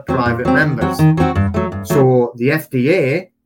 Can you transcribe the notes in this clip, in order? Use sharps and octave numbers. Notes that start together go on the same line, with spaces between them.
F#3 C4
A#2
F#3 C4
D#3
F#3 C4 F#4
D#3
F#3 C4 F#4
G2
F#3 A3
G2
F#3 A3